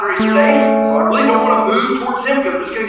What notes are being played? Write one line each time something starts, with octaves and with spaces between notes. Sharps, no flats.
A3
C#4
D4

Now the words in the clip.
very safe, so I really don't want to move towards him because I'm just going